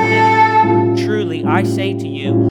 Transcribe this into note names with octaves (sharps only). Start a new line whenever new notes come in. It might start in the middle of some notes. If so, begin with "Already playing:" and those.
Already playing: A2 G3 C#4 F4 A4
A2 G3 C#4 F4
A2 G3 C#4 F4
A2 G3 C#4 F4